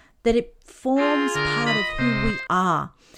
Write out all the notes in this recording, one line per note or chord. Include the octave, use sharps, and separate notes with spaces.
C4 F4 G#4
D3 A#4
D#5 B5
C3 C5